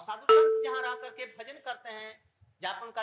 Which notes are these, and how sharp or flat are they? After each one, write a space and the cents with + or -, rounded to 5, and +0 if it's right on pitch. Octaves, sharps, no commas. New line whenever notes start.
A4 +10